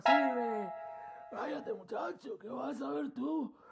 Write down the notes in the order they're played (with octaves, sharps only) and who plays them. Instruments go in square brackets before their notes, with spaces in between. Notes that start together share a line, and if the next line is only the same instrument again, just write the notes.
[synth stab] E5 F5 G#5 A#5 E6